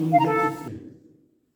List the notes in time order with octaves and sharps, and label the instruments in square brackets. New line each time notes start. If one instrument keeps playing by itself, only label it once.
[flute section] F5
A#5
A4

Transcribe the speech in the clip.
může přispět.